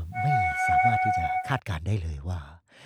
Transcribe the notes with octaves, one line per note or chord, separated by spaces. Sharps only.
F#5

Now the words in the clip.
ไม่สามารถที่จะคาดการณ์ได้เลยว่า